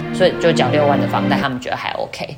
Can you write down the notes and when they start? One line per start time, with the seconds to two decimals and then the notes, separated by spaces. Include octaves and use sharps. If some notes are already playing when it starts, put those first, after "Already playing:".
Already playing: D#3 A#3 F4
0.59 A#2 G3 D4 G4 C5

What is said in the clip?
所以就缴六万的房贷，他们觉得还 OK。